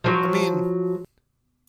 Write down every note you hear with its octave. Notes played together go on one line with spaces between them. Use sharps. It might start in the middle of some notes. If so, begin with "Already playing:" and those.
F3 F#3 C#5